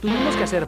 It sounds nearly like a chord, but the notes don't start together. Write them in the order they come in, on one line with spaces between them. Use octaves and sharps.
G#3 A#4 A3 C5 F4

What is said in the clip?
tuvimos que hacer